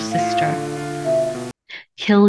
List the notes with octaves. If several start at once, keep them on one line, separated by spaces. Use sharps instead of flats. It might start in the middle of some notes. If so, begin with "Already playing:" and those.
Already playing: A2
F5
F4
D3
F4
B2 E5
B2